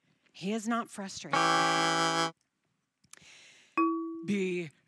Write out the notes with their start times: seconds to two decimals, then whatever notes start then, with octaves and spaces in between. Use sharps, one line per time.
1.33 E3 C#4 G4
3.77 E4